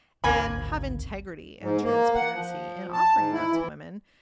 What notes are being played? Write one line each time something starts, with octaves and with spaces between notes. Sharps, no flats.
G#1 D2 A#3 C4 G#5 B5
G#2
A#3
F#5
F3
A5
G#2
E4
E3